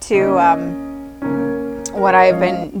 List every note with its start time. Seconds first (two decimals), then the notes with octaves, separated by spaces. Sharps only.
0.14 C#3 A#3 C#4 D#5
1.22 C#3 A#3 C#4
1.97 A#4
2.08 C#5
2.19 D#5
2.30 F3 G#3 C#4 F5